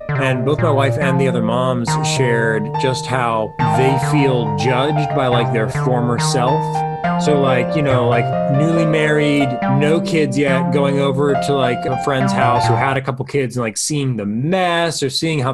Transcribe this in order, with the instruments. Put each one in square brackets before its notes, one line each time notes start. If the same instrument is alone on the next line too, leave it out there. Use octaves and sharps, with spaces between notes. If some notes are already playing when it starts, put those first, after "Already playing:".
Already playing: [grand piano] D5 D#5
[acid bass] D3
C3
A#2
F3
[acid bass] D#3 [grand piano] A#5
[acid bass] C3
D3
[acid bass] D#3 [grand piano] A5
[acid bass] D#3 [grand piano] A5
[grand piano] G5
F5
G5
A#5
[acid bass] D3
[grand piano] A#5
A#5
G5
A5
G5
F5
G5
D#5
[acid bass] C3 [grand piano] G5
[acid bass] D3
[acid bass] D#3 [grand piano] A#5
[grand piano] A5
G5
[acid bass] F3 [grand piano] F5
[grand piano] D5
C5
D5
[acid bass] A#2 [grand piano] D#5
[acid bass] C3 [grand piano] F5
[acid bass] F3 [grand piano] D#5
[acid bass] G3 [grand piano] D5
[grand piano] D5
[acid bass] A3 [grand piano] C5
[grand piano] A#4
D5
F5
[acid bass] G3 [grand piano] G5
[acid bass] F3
[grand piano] D#5
F5
F5
G5
[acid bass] G3 [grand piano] F5
[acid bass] A#2 [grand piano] F5
[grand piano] A5
[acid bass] A#2 [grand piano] G5